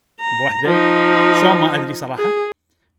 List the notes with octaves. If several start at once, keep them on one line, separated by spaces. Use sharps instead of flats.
A#5
F3 D#4
G#4